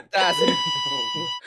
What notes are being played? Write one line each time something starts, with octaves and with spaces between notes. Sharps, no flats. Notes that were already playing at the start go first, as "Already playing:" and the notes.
B5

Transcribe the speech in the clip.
да, заминировал.